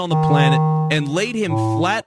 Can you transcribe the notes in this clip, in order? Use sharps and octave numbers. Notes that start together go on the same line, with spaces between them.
D#3
A2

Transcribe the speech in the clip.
on the planet and laid him flat